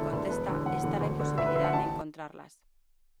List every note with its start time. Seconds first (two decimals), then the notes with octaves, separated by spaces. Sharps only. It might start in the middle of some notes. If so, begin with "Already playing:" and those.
Already playing: E1 D2 D3 D4 E4 A4
0.12 D2 D3
0.29 E1 B4
0.48 E2 D3
0.65 E1 F#5
0.84 E2 D3
1.01 D2
1.20 D3
1.38 D2 E5
1.46 B4
1.55 D3 E5
1.64 F#5
1.73 A1 A5